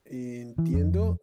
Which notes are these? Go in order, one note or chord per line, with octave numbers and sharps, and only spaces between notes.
E3
F2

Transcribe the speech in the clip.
entiendo.